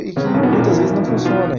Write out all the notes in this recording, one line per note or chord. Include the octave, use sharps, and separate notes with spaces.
C#3 B3 C#4
C3 C4
D#2 C#3 C#4
B2 B3
F1 A#2 A#3
E3 F3 E4
B1
B2
F3 B3 F4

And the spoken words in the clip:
que muitas vezes não funciona